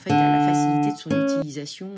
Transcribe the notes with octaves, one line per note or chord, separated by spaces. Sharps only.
D3
C#4